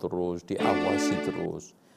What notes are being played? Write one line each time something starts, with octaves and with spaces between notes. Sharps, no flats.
A3 D4 F#4